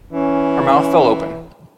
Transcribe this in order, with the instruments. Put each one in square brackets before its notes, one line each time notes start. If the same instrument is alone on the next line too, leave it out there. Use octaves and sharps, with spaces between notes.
[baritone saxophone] E3 [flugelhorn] C#4